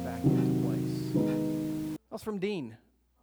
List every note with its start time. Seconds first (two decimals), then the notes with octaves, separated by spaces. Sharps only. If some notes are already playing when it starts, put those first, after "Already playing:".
Already playing: F2 F3 A#3
0.24 C3 D#3 F#3
1.14 D#3 G#3 B3 D#4